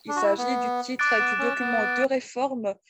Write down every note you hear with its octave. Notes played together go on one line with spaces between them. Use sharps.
D4
F#4
E4
B3
D6 F#6 A6 D7
B3
C#4
B3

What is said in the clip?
Il s'agit du titre du document de réforme